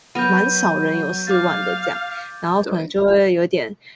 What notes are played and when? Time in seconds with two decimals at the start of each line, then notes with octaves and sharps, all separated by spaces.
0.15 F#3 B3 A#4 G6 D#7
1.27 F5 D6 A6